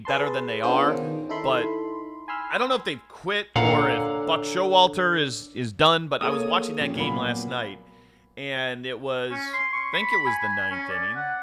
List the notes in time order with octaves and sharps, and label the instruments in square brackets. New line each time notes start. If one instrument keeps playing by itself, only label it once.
[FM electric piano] G#4 B4 A5 C6
B3 C#4 D4 F4 G#4 C5
D#3
D#4 E4 A4 B5 C6
G#5 B5 C6 E6 F6
[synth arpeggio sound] A#2 [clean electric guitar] D3 [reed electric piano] C#5 G#5 A#5 [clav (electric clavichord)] F5 F#5
[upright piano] A#3 A4 C#5 [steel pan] G#4 D#6
[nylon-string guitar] F3 C#4 G4
[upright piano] A#2 B5 [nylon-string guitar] F#3 A#3 B3
[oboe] C#4
C6
C#6
B5
B5
G#5
C#4
D5
F#5